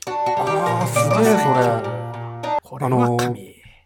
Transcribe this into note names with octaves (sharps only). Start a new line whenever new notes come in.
D4 F#4
F#4
G3
G4
A#2 A#4
C5
A#2 D5
D5
D4 F#4
G3
A#2
A#2
D4 D#4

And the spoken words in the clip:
ああ、すげえ、それ。これは神、